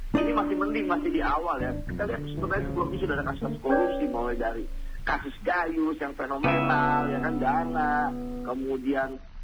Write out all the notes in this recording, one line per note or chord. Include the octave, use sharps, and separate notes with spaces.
D4 D#4 D5 D#5
G#1 D4
B1 F2
D3
C#2 G2 E3
D1 A1 C#3 F3
D3 A3 A#3
C#4 B4 C#5 D5 D6
C#2 C#3 B3 E5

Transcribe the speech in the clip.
Ini masih mending masih di awal ya. Kita lihat sebenarnya sebelumnya sudah ada kasus korupsi mulai dari kasus Gayus yang fenomenal ya kan dana, kemudian